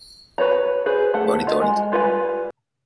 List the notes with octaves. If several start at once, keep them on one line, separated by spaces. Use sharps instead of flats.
F#4 B4 C#5 A#5
G#4 B4 C5
A3 F#5
F4 D#5
G#3
G3 F4 B4 F#5 G#5